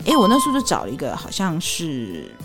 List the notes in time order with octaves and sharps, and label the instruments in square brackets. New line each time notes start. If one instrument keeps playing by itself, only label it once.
[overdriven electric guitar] C6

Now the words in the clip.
哎，我那时候就找了一个好像是